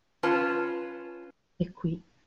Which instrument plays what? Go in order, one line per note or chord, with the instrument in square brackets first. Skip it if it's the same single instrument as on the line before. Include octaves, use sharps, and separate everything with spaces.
[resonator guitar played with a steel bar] C#4 F4 B4 A5